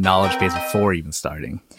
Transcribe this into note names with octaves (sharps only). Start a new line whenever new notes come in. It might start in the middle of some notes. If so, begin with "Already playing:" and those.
G4 A#4 C#5
C4 A#4 B4 G5
C4
G4 D#5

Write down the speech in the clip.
knowledge base before even starting?